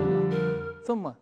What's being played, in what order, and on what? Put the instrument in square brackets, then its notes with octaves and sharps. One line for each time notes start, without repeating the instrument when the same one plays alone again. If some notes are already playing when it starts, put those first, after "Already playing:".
Already playing: [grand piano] F2 D3 G3 D4 [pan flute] G4
[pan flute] A#4